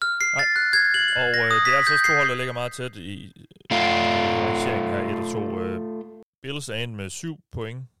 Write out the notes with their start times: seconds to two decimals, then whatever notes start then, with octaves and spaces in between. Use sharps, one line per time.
0.02 F6
0.21 C7
0.39 A6
0.56 F#6
0.73 G#6
0.94 F#7
1.08 F#7
1.34 A#6
1.51 D#6
1.65 B6
1.87 G6
2.04 C7
3.71 A3 F4